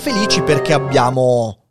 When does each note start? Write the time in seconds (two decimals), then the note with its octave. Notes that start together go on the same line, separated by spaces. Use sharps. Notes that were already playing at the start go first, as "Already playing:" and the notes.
Already playing: F2
0.08 C5
0.19 C3
0.29 C#5
0.48 F#3 D#5
0.68 C#5
0.77 F2
0.88 F5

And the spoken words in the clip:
felici perché abbiamo